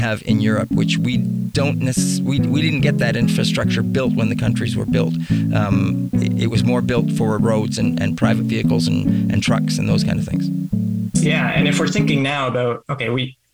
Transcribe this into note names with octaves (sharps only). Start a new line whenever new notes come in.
B2 A3 C#4
E3 G#3 C#4
B2 F#3 A3
A2 E3 B3
C#3 F#3 C#4
A2 E3 B3
C#3 E3 G#3
E3 G#3 B3
A2 F#3 B3
D#3 G#3 B3
B2 G#3 B3
E3 B3
A2 E3 A3 C#4
B2 F#3 C#4
A2 F#3 B3
B2 F#3 B3
D#3 F#3 A3 C#4
C#3 G#3 B3
E3 B3
B2 A3 C#4
E3 B3
A2 F#3 A3 C#4
D#3 G#3 B3
D#3 F#3 A3
D#3 F#3 C#4
A2 F#3 A3
D#3 F#3 B3
D#3 F#3 C#4
D#3 A3 C#4